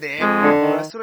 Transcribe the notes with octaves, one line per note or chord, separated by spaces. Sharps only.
F2 G#3
D3
D#3